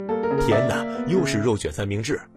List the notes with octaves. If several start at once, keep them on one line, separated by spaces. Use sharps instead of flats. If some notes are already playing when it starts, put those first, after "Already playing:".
Already playing: G3
A#3 A4
A#4
C#3
A#4
A#3 D5 E5
A#3
B3
C#3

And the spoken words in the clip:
：“天哪，又是肉卷三明治，